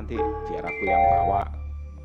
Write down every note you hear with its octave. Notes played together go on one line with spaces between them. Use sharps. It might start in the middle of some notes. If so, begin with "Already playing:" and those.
D#4 A4 G#5
C7 D7
C#5 F5 G5
F#2 A#2